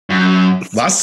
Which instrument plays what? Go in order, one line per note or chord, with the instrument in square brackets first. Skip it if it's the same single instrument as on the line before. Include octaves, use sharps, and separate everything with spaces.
[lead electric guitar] F#2